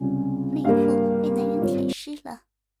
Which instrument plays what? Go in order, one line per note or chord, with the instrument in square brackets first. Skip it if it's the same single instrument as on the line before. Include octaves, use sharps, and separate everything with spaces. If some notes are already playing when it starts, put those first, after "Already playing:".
Already playing: [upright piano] C#2 C3 G3 C#4 F4 G#5
G2 G3 A#3 F5
G#1 G2 G3 C4 F4 C#5